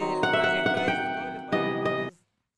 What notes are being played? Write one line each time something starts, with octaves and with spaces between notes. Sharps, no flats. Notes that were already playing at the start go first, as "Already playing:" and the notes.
Already playing: D#3 F#3 C4 D#5
F#5
E5
F#5
F#5
F#5
G5
C3 E3 G3 B3 D#5
D#5